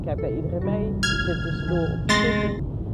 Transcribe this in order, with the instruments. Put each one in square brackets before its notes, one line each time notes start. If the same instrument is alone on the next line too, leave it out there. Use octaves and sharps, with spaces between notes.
[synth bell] A4
G3 F#4
[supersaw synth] F6 G#6
[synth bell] E3
[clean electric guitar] G#3 [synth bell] A3 B3 C4 [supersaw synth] C6 A6 A#6